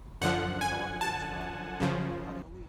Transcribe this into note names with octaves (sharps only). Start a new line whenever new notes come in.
F#2 D3 F3 F#5
G#5
A5
F#2 C#3 F3